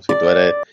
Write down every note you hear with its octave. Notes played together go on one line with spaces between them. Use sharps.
D5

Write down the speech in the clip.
Si tú eres